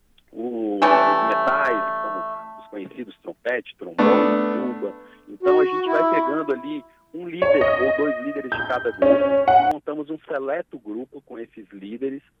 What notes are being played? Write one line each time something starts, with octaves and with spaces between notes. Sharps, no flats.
E3 G3 A3 C#4
A3 B3 D4
F#4
E4
C#5
D#5
G6
C#4
F#5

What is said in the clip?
o, os metais, que são os conhecidos trompete, trombone, tuba. Então a gente vai pegando ali um líder ou dois líderes de cada grupo e montamos um seleto grupo com esses líderes